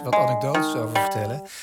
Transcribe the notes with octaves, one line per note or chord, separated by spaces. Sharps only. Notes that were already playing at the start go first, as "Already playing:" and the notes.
Already playing: D3
G#3
D#3
G3